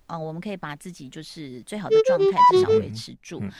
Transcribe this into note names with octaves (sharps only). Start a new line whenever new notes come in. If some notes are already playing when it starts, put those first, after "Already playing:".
A4
C5
G4
B5
F#4
A4